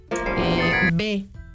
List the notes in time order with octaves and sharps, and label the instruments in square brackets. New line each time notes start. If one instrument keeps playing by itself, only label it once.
[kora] F3 A#3
[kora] F3 [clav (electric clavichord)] G3 C#4 [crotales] C7
[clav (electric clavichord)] A#1 E2 G4
[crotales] D#6 A6 C#7
[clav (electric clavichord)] A#3 B3 [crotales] G#6 B6 D7